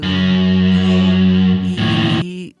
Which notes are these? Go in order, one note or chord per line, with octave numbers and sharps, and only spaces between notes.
F#2
D#2 A2